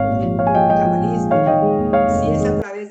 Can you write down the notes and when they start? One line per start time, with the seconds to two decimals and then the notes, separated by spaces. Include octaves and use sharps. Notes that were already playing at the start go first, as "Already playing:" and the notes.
Already playing: G#1 C#5 F5
0.08 A#2
0.23 F3
0.39 F3 C#5 F5
0.47 G#5
0.54 F3 D#5 G5
0.70 G#3 D#5 G5
0.85 F3
1.01 A#2
1.16 G#3
1.31 D#3 C#5 F5
1.46 D#3 D#5 G5
1.62 G#3
1.78 D#2
1.93 G#3 C#5 F5
2.08 F1
2.24 D#3
2.40 G#3